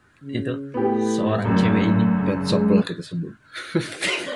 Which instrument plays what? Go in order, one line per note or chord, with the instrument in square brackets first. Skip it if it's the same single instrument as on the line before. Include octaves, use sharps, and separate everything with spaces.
[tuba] C#3
[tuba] A2 [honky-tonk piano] B3 G4
[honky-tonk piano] G#1 F#2 [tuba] A3
[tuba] C#3
G#3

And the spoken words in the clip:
itu seorang cewek ini? Pet shop lah kita sebut.